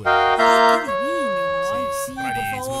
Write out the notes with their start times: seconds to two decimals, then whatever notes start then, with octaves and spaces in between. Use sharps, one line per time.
0.06 F#4 A#4 D#5 F5 G5
0.39 A#3 F4 E5 F5 A#5 G6
0.88 C#5
2.17 G5